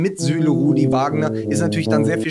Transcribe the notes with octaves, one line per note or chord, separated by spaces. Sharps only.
E3
C3
A2
G#2
A2